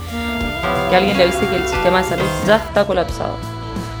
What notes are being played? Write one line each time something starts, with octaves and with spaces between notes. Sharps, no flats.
A#3 F5
F3 G3 B3 C#5
C#4 F#4
G4 B4 A5
D#3 C5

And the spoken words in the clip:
que alguien le avise que el sistema de salud ya está colapsado.